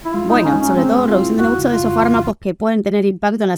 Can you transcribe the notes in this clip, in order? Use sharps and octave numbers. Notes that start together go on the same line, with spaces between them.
E4
G#3 F4
D#4
G#3
C#4
G#3 C#4
G#3 C4
G#3
F4
E4
F2 F#4
C#3
F4
F2
E3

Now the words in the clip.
Bueno, sobre todo reducción de uso de esos fármacos que pueden tener impacto en la